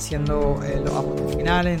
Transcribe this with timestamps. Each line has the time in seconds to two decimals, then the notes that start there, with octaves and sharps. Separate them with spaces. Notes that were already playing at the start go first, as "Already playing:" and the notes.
0.15 D3 G#3 C#4
0.69 D2